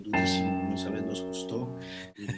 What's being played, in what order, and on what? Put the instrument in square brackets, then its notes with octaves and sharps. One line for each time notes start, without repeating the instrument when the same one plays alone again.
[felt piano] F#2 G5 A6 C7 E7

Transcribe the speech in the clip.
durísimo, no sabes, nos costó